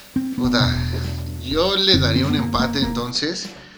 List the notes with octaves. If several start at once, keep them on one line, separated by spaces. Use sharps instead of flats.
C4
B3
E2 B2
F#2 D3 C4
C4
B3
A#3
A#3
A#3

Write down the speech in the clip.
puta, yo le daría un empate entonces,